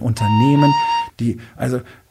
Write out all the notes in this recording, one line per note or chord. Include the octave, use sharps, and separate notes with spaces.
A#5
A#5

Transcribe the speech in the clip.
Unternehmen. Die, also